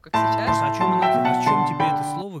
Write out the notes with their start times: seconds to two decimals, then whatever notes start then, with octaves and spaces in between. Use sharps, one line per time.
0.14 A2 A5 C6
0.47 A2 A5 C6
0.80 F#3 A5 C6
1.02 E5 G5
1.14 B2
1.25 F#5 A5
1.46 D3 A5 C6
1.80 D3 G5 B5